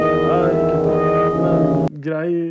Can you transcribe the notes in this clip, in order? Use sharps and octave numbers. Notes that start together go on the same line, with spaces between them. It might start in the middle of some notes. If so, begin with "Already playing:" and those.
Already playing: E2 D#3 D#5
E5
D#5
D#2 C#3 E3 D#5